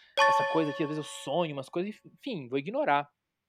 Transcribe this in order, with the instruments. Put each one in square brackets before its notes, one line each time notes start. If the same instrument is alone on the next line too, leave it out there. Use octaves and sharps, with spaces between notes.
[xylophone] C#5 A5 C#6 A6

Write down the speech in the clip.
essa coisa que às vezes eu sonho, umas coisas, enfim, vou ignorar.